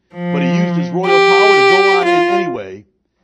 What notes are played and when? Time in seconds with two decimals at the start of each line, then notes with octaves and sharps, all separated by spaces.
0.13 F3
1.06 G4
2.05 F4